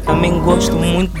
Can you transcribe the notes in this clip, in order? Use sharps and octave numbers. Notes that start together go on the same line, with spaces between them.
E1 E2 D#3 G3 A#3 B5
G#2 G3 A#3 C#4